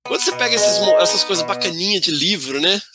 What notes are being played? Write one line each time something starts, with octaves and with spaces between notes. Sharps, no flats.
B3
B2
G#3
D#4
B3
B2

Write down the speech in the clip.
Quando você pega esses, essas coisas bacaninhas de livro, né?